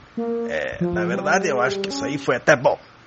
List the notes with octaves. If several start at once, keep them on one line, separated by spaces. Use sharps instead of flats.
A#3
F3
G3
G#3
G3
C#4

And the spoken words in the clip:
É, na verdade, eu acho que isso aí foi até bom.